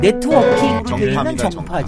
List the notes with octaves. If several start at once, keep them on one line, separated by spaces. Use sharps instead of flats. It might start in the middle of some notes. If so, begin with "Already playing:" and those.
Already playing: B3 B4
D2 C#3 F3 C#4 C#5
B3 B4
A3 A4